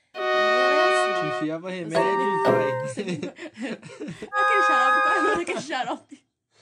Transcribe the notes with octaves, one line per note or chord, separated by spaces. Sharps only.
F#4 D#5
E3 G4 C#5 A#5
C#2 B2 D4 C5
C5 G#5 D#6 G#6